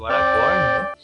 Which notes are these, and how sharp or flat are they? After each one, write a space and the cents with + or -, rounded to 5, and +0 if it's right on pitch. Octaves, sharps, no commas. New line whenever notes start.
C4 +35 D5 +0 G5 +0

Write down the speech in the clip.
o Aragorn, né?